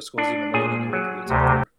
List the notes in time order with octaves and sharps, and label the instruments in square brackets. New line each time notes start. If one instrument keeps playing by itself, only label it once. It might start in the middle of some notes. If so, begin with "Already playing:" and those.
[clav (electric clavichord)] D4
A#2 G#4
F#3
[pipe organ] D2 C3